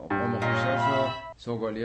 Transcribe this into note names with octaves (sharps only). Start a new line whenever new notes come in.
G2
A#2 C#5 D#5 F5
E5 B5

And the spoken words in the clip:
قوم و خیشاش و رو